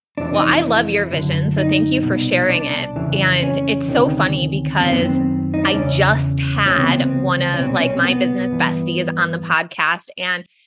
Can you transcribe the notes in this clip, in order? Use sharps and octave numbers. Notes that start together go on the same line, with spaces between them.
F2 C3 E3 D4
D#4
E4
F#2 D3
D#4
C2 B2
D4
F2 C#3 E3
C#4
D2 C3 D#3
F#2 D#3 C4
B3
C4
D#4
D4
E2 C#3 E3 C#4
C#2 C3 E3 C#4
C4
B3
C4
C#4
C2 B2 C4
C#4
C4
B3
G2 E3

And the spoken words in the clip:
Well, I love your vision. So thank you for sharing it. And it's so funny because I just had one of like my business besties on the podcast and